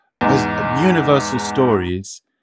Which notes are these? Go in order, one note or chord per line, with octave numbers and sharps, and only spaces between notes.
E2 G#2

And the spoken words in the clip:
as uh, universal stories